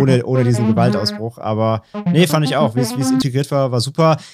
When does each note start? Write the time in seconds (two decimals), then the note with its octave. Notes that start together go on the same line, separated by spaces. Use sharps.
0.08 F3
0.35 C4
0.41 B3
0.54 G#3
0.64 A3
0.76 F3
0.88 G#3
1.94 G#3
2.06 F3
2.17 E3
2.30 D3
2.45 C4
2.60 A3
2.77 B3
2.84 A3
2.90 B3
3.00 C4